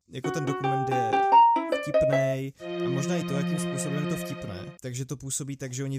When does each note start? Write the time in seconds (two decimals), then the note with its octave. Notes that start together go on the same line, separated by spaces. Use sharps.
0.24 F#4
0.47 F#4
0.64 G4
0.91 G4
1.13 G4
1.32 A#5
1.56 E4
1.72 D5
1.94 D#5
2.12 E5
2.57 F3 D#5